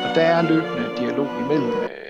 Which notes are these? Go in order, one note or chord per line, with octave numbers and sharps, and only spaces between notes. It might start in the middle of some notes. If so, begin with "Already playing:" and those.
Already playing: F#3 B3 D4 F#5
D3 F3 A#3 D4 F5
D5
F3 B3 D4
B4
D#3 F#3 A#3 D4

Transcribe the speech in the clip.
Og der er løbende dialog imellem øh,